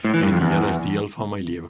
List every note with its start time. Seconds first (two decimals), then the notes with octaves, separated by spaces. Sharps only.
0.05 A2
0.14 E3
0.23 G2
0.32 F2
0.41 E2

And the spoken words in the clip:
en die Here is deel van my lewe.